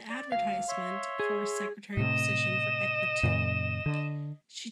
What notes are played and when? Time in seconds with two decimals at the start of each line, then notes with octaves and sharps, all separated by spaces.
0.10 D5
0.32 D2 F5
0.68 C#5 E5 C6
1.20 G#4
1.97 A2 C3 D#5 E7
3.23 F#2 A#2 C#3
3.86 D3